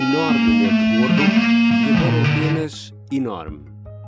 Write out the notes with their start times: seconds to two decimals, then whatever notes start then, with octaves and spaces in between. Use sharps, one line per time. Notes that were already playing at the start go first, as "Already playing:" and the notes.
Already playing: C#4
0.29 A#3
0.64 A3
1.09 F3
1.17 G3
1.27 A3
1.36 A#3
1.71 A#3
1.83 A3
1.94 F3
2.06 A#2
2.24 D3
2.41 D3